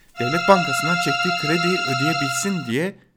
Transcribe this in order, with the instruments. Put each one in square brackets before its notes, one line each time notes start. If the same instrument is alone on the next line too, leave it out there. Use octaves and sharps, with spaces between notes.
[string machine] F5 E6 F6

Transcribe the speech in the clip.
devlet bankasından çektiği krediyi ödeyebilsin diye